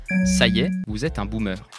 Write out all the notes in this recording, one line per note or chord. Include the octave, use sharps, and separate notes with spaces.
F#3 G#6 D7